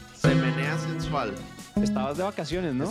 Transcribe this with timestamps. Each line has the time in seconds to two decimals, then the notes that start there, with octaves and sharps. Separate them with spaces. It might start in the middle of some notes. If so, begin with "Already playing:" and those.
0.24 D#3 E3 C4
1.77 G#3